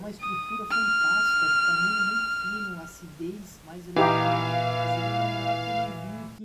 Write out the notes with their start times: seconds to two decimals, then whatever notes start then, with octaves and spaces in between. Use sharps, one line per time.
0.21 D#6
0.71 F6
3.96 A#2 E3 D#4 G4 F5